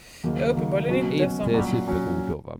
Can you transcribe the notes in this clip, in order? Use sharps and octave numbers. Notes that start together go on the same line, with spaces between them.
D#2 C#3 F#3 A#3 D#4
D#2 C#3 F#3 A#3 D#4
B2 F#3 C#4 F#4
B2 F#3 C#4 F#4
A#2 F#3 C#4 F#4
A#2 F#3 C#4 F#4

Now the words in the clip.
Ja, uppenbarligen inte. Inte han, supergod då, va?